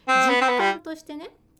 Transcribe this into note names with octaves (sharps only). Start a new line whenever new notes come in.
C4
B3
C4
B3
G3